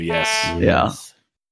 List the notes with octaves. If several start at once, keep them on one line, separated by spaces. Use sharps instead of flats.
A3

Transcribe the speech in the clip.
Yes. Yeah.